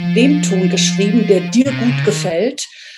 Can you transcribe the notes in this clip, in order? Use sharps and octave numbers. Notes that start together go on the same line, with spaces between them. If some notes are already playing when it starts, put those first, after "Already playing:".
Already playing: F3
C3
C#3
D#3